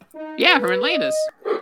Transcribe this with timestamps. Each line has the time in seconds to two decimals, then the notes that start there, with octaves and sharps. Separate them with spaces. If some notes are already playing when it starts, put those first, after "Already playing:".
0.15 D#4
0.48 B4
0.89 D#5